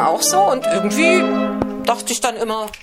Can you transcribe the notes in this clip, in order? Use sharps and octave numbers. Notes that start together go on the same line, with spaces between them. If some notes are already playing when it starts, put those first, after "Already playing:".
Already playing: E3 A3 D4
D5
G#3 C4 E5
E5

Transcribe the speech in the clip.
auch so und irgendwie dachte ich dann immer,